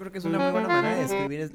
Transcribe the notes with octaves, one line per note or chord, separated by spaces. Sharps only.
E3
C#4
A3
F4
A3
C4
G3